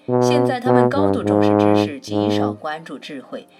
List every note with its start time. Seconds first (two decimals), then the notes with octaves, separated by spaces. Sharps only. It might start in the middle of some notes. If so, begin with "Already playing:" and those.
0.08 B2
0.65 B2
0.94 G2
1.22 G#2
2.09 G#2